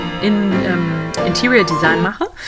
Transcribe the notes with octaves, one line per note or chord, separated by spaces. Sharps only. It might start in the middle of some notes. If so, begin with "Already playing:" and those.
Already playing: F2 E3 A#3 D4 A#5
A2 G3 C4
E2 E3 A#3 F4 D5
D6
C6
E2 E3 A3 A#5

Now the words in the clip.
in ähm, Interior Design mache,